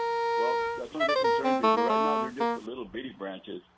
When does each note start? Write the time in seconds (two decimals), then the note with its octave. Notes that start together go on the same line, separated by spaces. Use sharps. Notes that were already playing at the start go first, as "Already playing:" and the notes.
Already playing: A#4
1.00 E5
1.08 D5
1.16 C5
1.24 A#4
1.44 C4
1.63 A3
1.77 A#3
1.89 A3
2.40 A#3